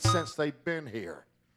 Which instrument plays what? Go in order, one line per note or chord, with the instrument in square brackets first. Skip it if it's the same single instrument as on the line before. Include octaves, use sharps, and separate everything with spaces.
[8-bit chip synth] A2 D#6